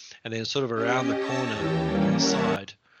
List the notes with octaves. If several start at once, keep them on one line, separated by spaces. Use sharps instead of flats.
C#4 G4 D#5
C#5 A5 E6 A#6
D#2 E3 G4 G5
G3 A#3 C#4
A#4 C#5 E5 F#5 A5